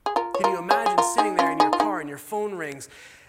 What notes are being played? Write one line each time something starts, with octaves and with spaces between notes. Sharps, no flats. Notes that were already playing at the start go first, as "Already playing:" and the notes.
G#4
F4 A#4
C#5
F4 A#4
G#4 C#5
G#4
F4 A#4
D#4 G#4
C#4 F4
D#4 G#4
F4
D#4 G#4